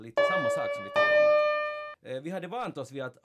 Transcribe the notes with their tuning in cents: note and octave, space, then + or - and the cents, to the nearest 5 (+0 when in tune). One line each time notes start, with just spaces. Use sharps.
D5 -45
D5 +35